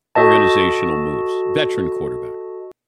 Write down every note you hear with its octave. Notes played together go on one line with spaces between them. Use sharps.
F#4 A4 D#5 A5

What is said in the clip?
organizational moves? Veteran quarterback.